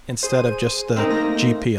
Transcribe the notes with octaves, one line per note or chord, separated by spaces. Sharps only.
G#4 C5 D#7
C4 D#4 A#4
A3 A#3 A#6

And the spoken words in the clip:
instead of just the GP.